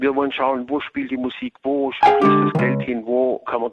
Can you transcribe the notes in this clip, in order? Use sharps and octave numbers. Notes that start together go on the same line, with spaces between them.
G#4 F5 G5 G#5
D3 G#3 G4
C#2 D#3